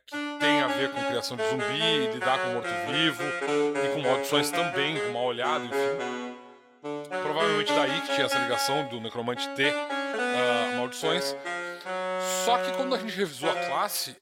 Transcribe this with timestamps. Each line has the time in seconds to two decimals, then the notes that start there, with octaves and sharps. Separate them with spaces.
0.12 D4
0.40 D4
0.68 C#4
0.96 C#4
1.37 A3
1.59 G#3
1.80 A3
2.21 F#3
2.63 F3
2.86 D3
2.91 F3
3.19 F3
3.41 C#3
3.47 D3
3.75 C#3
4.03 C#3
4.31 D3
4.52 F3
4.73 F#3
4.94 G#3
5.43 B2
5.71 C#3
5.99 B2
6.83 D3
7.11 F#3
7.39 G#3
7.67 D4
7.88 C#4
8.08 C#4
8.30 C#4
8.51 C#4
9.35 C#4
9.62 D4
9.90 C#4
10.14 A3
10.18 B3
11.02 C#3
11.44 F3
11.86 F#3
13.43 F#3
13.54 F3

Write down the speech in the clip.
que tem a ver com criação de zumbi, lidar com morto-vivo, e com maldições também, com mal olhado, enfim. Provavelmente daí que tinha essa ligação do Necromante ter ah, maldições. Só que quando a gente revisou a classe,